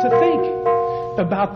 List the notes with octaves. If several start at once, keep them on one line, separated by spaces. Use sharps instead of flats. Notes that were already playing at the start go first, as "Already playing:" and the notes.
Already playing: F#4 F#5
A#4 F5 C6
F#4
A#4 F5 C6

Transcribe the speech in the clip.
to think about